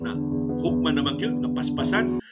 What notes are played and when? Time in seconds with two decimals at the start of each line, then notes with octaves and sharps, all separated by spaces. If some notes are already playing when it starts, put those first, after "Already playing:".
Already playing: E2 B3
0.13 D3
0.32 E2
0.49 B3
0.67 E2
0.86 D3
1.04 E2
1.22 B3
1.40 E2
1.59 D3
1.78 E2
1.95 F#4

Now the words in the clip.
na hukman naman yun nga paspasan